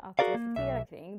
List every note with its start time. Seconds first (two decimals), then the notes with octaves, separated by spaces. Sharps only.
0.19 F#4 G#4 A#4 D5 F5
0.35 A#3
0.56 B1 E5